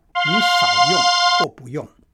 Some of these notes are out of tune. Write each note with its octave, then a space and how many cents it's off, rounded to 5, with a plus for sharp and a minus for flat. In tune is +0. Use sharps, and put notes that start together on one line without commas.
F5 +25 C6 +0